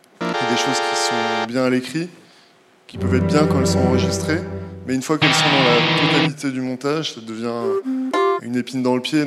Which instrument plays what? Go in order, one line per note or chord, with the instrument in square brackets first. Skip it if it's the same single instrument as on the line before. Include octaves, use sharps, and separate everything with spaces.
[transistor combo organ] F3 A#3 D4 E4
F4 G#4 A4 D5 G5 A#5
[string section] F#2 E3 G3
[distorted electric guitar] D#3 E3
[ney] G4
C4
[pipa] F4 [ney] G4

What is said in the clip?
y a des choses qui sont bien à l'écrit, qui peuvent être bien quand elles sont enregistrées, mais une fois qu'elles sont dans la totalité du montage, ça devient une épine dans le pied.